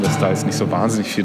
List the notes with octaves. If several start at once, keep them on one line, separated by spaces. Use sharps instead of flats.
A2 D3 D#3 C#5 F#5 G5